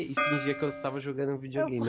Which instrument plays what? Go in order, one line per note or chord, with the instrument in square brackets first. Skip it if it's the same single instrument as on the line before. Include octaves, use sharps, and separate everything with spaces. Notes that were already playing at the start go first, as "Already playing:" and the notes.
[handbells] C#4 D5 D#6 C7 D7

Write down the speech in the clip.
e fingia que eu estava jogando um videogame.